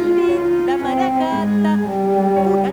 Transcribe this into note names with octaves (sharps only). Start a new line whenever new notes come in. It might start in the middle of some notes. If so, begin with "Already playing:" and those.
Already playing: F4
F4
C4
G#3
G3